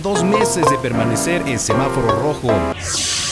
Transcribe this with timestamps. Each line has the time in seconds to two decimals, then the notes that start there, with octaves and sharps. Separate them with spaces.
0.14 C3 F3 A#3 E4 G#4
0.34 C5
0.41 A#4
0.63 A#4
0.67 C5
0.93 E2 C#3 G3 A#3 E4
1.70 C3 F3 C4 G4 A#4 C#5
2.09 C#5
2.49 G3 C4 E4 G#4 E5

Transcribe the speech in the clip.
dos meses de permanecer en semáforo rojo.